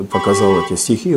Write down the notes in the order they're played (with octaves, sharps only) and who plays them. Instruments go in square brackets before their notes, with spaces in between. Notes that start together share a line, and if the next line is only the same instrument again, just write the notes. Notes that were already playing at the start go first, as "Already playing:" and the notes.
[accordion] G4 B5 C#6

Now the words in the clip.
показал эти стихи,